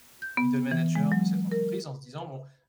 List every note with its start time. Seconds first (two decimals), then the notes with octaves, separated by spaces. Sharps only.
0.22 G6
0.37 B3
0.71 E3
0.95 G#3
1.12 F#3
1.51 A#4